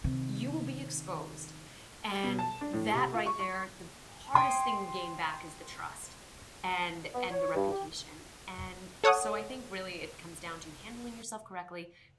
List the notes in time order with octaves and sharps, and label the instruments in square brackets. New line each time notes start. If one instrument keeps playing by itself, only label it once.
[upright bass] C3 D#3
[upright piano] B2
A5
D4
A2
C3
F4
C#6
C#6
[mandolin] G5 G#5 D#6 [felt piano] C6
[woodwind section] B3
C#5
G2
G4
[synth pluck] A4 C#5 F#5 D#6